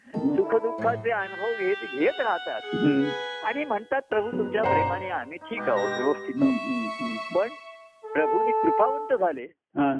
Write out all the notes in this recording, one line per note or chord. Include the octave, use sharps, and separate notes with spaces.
D#3 A4
D3
E4
A2 F#3
G4
F#5
G#4 F#5
B4 G#5
G#4 F#6 F7
F#3 B3 B4
G1 B2 C5 D5 F#5 A#5
D#4
B2 G#3 G4 D5 F#5
G2 G4 A#6
E5 C#6
A4